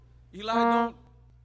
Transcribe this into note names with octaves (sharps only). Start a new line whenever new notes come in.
A#3